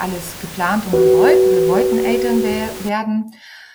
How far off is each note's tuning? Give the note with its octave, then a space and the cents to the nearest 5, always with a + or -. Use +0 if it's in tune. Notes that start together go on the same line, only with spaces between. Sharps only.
F#4 +35 B4 +0